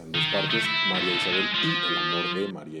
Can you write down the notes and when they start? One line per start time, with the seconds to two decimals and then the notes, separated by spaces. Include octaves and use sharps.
0.15 D#3
0.51 A3
0.66 E4
0.95 D#2 A4
1.33 G#3
1.54 F3